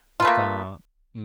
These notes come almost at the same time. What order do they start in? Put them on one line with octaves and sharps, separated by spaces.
F4 B4 A3 A#3